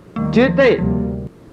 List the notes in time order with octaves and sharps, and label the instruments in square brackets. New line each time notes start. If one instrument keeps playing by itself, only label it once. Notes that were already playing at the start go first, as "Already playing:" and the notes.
[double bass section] D#2 D#3 G3 A#3 [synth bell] A3
[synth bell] F3
[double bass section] D2 C3 G3 A#3 [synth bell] F3